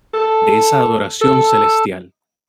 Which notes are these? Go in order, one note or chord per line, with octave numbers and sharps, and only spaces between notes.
A4
A4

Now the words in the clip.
de esa adoración celestial.